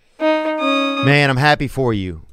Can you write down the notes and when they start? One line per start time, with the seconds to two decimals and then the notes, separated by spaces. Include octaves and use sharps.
0.21 D#4
0.59 C#4 D#6